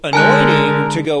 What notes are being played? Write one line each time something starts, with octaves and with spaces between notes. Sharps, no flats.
D3 G#3 A#4 G#5 A5 F#6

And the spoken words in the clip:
anointing to go,